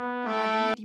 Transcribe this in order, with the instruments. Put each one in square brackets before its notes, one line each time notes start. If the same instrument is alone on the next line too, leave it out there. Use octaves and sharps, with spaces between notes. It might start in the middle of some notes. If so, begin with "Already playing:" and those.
Already playing: [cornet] B3
[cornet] A3 [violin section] E4 A4 E5 G5